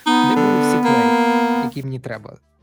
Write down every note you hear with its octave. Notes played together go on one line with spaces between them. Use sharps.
B3 D#4
D3
A#3